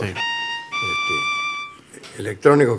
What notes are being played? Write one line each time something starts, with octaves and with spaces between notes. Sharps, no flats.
A#5
D6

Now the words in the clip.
sí. este, electrónicos